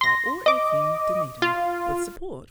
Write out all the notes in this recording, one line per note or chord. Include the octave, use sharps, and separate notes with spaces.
C6 A#6
D#5 D6
F4